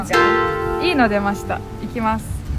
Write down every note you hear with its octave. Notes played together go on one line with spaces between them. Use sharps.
F4 G4 A4 A#4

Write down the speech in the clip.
いいじゃん。いいの出ました。いきます。